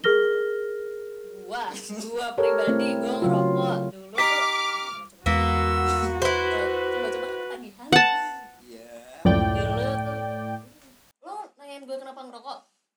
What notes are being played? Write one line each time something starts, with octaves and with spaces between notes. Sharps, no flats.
G#4 A#4 F6 A#6 G7
G4 A4 A#4 C#5
A3 C4 E4
C#3 F#3 F4
D#4 G4 D6 F6 B6
E2 G#3 A#3 B3 F#4 E6
E4 B4 C5
F#5 A5
C#2 F#2 A2 F3 D5 G5